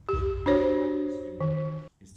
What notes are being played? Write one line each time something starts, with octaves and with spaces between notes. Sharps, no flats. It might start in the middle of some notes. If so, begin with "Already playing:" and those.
G4
D4 F#4 C5 C#5
D#3